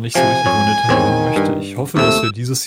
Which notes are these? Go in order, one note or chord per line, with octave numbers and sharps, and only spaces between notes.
C3 F3 G#5
F2 C#5
E2 D#3 C4 C#5
G2
D#2 C3 A3 E6